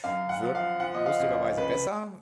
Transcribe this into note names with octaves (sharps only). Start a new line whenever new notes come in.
F#2 F5
F#5
F3
F5
F3 F#5
D#5
F5
C#2
C#3 B4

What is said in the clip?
wird lustigerweise besser.